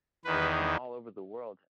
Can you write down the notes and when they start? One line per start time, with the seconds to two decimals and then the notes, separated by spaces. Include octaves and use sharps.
0.25 E2 D#3 B4